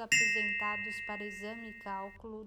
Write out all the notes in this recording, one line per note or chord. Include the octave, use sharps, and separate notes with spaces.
A#6 C7 E7 F7